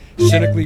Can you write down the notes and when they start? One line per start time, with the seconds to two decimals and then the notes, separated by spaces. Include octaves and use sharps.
0.18 G#2 F4
0.31 E5
0.41 D5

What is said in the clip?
cynically